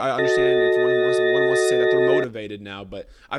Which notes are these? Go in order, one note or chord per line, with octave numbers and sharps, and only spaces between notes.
F#4 A4 D#5 A6 A#6